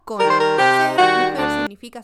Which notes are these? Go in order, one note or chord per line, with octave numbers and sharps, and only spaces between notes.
D#3 G3 A#4
C5
A#4
C3 G4
D#3 G3 F#4
D2 D4